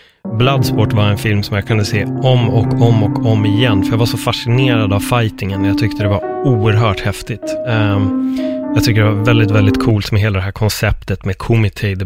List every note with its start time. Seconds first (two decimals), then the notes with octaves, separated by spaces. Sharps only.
0.25 F#3
0.40 D#3
0.56 C3
0.72 A#2
1.69 A#2
1.92 C3
2.16 A#2
2.40 C3
2.63 C3
2.88 D3
3.12 C4
3.35 D4
3.54 C4
3.60 D4
4.51 D4
4.56 C4
5.52 D4
6.00 D#4
6.22 F#4
6.47 F#4
7.42 D#4
7.67 D4
7.91 C4
8.06 C4
8.38 D#4
8.63 D4
8.87 D4
9.02 A#3
9.18 D4
9.35 A#3
9.50 C4
9.66 G4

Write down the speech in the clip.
Bloodsport var en film som jag kunde se om och om och om igen, för jag var så fascinerad av fightingen. Jag tyckte det var oerhört häftigt. Eh, jag tycker det var väldigt, väldigt coolt med hela det här konceptet med Kumite, the